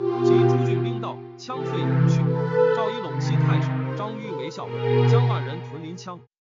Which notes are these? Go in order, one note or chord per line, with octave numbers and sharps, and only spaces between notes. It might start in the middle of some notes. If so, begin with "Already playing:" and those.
Already playing: B2 F4 G4
C3 E3 G4 A4
A4 B4
C3 D#3
A#4 C5
A4 B4
B2 G#4 A#4